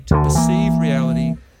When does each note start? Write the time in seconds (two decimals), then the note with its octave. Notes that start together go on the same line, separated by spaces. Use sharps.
0.10 D2 D3
0.35 E3 A#3